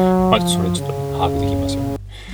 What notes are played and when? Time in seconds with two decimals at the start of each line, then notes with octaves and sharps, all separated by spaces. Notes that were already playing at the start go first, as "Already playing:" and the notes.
Already playing: F#3
0.35 F3
0.78 C#3